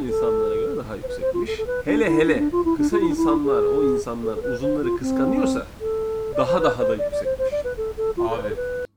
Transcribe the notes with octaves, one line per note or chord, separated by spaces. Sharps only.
A4
C5
B4
C5
F4
A4
A4
B4
D4
E4
D4
C4
D4
F4
E4
D4
F4
E4
D4
E4
G#4
A4
A4
B4
C5
F4
C4
A4
D5
C5
B4
C5
D5
D5
C5
C5
D5
B4
A4
A4
F4
A4
B4
C5
A4
B4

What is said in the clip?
insanlara göre daha yüksekmiş. Hele hele kısa insanlar, o insanlar uzunları kıskanıyorsa daha daha da yüksekmiş. Abi